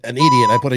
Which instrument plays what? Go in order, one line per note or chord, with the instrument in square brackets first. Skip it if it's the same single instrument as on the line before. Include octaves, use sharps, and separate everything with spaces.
[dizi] B5